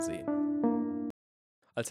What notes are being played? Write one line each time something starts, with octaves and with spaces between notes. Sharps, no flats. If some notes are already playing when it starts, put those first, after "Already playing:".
Already playing: E4
D4
A#3